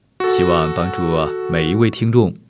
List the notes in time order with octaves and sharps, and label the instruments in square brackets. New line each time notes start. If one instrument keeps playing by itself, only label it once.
[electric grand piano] F#4 A4